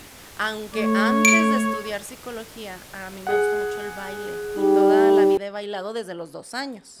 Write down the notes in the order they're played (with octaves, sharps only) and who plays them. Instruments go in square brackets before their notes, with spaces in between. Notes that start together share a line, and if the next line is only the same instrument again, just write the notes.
[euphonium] A3 [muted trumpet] C#5
[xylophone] D7
[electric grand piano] G#4 F#5
[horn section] G3 [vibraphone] D#4